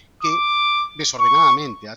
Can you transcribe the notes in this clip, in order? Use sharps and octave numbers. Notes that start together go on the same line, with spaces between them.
D6
C#6